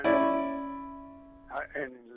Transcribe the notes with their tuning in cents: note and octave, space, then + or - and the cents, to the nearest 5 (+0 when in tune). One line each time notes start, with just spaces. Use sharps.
C#4 +0 E4 +0 D5 +0